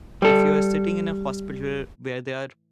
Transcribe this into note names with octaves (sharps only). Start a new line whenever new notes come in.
G3 A4